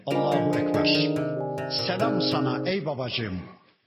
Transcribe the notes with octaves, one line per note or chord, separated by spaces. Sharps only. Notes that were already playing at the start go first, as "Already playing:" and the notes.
G3 A#3 D4 F4 C5 D#5 G#5
D3 F3
F3 G#3
D3 F3 D#4 G#4 D#5 G5
D#3
C3
G4 D5 G#5
C3
A#2
C3 C4 D#4 G#4 D5 G#5
C3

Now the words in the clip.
Allahu Ekber. Selam sana ey babacığım.